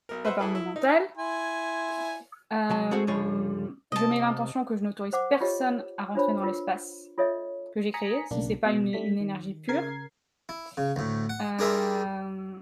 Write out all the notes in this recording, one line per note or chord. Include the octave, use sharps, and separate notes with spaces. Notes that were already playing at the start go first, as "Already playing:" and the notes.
B1 A#4
B4 C5 E5 F#5
E4 G#4 A4 B4
E4
D#4
E4 G#5 C6
C2 F#3 A5
A3 C4 F#4 G#4 C5 F#5
C#2 G2 D3 F3 G#4 C#5
C3 D#5 A5
C5 F#5 D6
F4 G4 C#5 D#5
D4 F4 C5 C#5 B5
F4 A#4 B4
F4 A4 C#5 D#5 E5
G#5 A#5 D#6 B6 C#7
B1 C#3 A#3 D4
B2
G3 A3 B6
D#3
C#3 A#4 G#6 C7
E4
C#3
D2 A2
F#5
D4 G#4 A#4 E5 C6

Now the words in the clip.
pas par mon mental. Euh, je mets l'intention que je n'autorise personne à rentrer dans l'espace que j'ai créé, si c'est pas une, énergie pure. Euh,